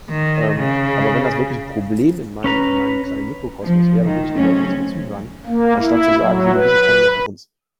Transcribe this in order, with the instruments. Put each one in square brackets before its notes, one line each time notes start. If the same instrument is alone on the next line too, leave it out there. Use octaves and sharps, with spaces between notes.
[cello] D#3
C#3
[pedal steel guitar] C#4 B4 A#5
[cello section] F3
D#3
C#3 F#3 A3 C4 C#4
[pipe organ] A#3
E4
F#3
B4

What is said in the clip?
Ähm, aber wenn das wirklich ein Problem in meinem, in meinem kleinen Mikrokosmos wäre, dann würde ich den Leuten erstmal zuhören, anstatt zu sagen, so, du bist jetzt keiner mehr von uns.